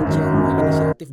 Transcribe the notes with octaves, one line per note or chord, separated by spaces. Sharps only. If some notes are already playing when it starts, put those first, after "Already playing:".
Already playing: G#1 F#2 D#3
F#3
F#2
D#3